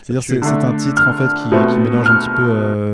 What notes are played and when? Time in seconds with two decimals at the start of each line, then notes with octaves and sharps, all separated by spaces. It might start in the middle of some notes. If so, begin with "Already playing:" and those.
0.42 D3 A3 D4
0.97 F6
1.52 B2 A3 C4
2.06 F6